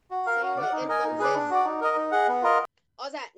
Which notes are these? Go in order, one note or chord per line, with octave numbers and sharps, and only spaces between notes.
F#4
A#4 F5
F#4
D5 F#5
D#4
A#4 D#5 G#5
D#4
G#4 B4 D5
D4
F#4 D5
D#4
A#4 D#5
D#4
G#4 D#5 F#5
B3
F4 A#4 D#5